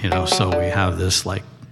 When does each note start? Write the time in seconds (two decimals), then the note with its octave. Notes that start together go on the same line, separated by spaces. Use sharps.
0.12 F#3
0.32 F#3
0.52 D3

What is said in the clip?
You know, so we have this like,